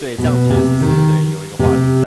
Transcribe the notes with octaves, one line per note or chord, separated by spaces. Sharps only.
B2
C3
D#3
C3